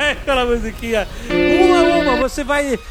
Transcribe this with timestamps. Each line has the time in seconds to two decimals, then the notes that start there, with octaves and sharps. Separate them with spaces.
1.31 F3 D4